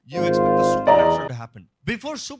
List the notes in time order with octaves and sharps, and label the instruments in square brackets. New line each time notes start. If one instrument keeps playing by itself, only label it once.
[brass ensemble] G#1 F4 C5
[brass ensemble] E2 [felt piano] D5 D#5 A#5